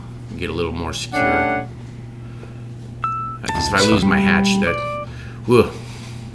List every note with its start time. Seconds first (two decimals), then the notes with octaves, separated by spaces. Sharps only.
1.13 G3 A3 C#4 D4 F#5
3.04 E6
3.49 A5
3.80 B4
4.03 G3
4.67 D5